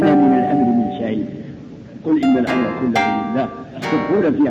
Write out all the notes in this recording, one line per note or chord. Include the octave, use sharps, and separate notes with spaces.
G3 F#5
F5
E3 F3 G#3 A#3 F4 C5
A#3 G4 A#4 F5 G5
B2 E3 G3 F#4 A#4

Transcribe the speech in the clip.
لنا من الأمر من شيء؟ قل إن الأمر كله لله. يخفون في